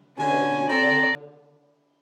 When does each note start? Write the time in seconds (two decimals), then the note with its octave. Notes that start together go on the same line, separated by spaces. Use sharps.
0.18 D3 C#4 G#5
0.69 C4 A4 D5 A#5